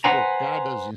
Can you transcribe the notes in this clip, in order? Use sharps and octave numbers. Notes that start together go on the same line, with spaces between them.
B4 C5 F#5 G#5 A#5